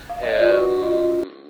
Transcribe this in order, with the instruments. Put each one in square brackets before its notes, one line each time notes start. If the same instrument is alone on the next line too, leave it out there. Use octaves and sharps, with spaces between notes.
[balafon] F5
D#5
[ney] F4 [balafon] D5
[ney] F#4 [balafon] B4
[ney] F4 [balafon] D#5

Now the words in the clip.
em,